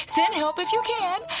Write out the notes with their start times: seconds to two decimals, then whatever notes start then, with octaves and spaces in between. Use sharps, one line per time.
0.11 A5
0.28 F3 A#3
0.45 A#5
0.63 C3 A5
0.76 A#5
0.81 A5
0.98 F3 A#3 D#4 G#5
1.21 E5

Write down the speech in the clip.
Send help if you can.